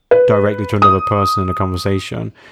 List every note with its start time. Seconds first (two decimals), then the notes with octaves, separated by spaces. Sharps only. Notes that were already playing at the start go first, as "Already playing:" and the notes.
0.11 B4
0.82 D#6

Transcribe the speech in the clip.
directly to another person in a conversation,